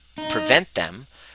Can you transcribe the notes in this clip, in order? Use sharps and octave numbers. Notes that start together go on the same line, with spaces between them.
D#4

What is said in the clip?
prevent them,